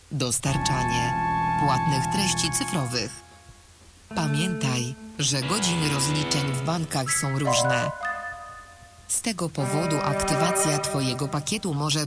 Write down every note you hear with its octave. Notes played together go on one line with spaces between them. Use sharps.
E1 C2 C#4 F4 G#5 A5 C#6
A3
G#4 B4
E6 G#6 B6 C#7
D5 D#5 F5 F#5 B5 C6
F#6
F5 D#6 A6
G3 D#5